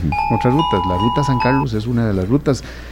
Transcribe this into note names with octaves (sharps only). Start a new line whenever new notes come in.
G#5
A5
B5
B5
A5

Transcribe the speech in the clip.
Otras rutas. La ruta San Carlos es una de las rutas.